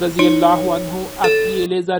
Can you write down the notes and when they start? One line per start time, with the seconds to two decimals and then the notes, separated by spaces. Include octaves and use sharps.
0.19 D#4 C#5
1.24 A4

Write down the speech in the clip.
raziallahu anhu akieleza